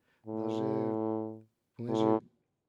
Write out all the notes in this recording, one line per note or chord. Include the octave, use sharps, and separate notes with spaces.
A2
A2